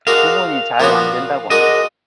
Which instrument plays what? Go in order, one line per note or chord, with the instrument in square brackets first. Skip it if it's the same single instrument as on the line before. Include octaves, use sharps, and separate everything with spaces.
[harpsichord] G#3 D4 F#4 A#4 [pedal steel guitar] F5
[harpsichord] A#2 F3 B3 D4 F#4
[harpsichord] G#3 D4 F#4 A#4 [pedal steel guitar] D#5